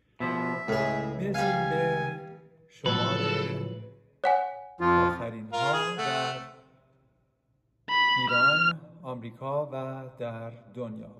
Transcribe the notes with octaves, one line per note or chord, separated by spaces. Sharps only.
B2 F3 E5
C#2 A2 G#4
G3 F5 G#5
A2 F3 F#3 A4 B4
C#5 F#5 G#5
F2 F3 F4
F4 A#4 F5
G#4
A3 F#5
B5
F6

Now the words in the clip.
می‌رسیم به شمار آخرین ها در ایران، آمریکا و در دنیا.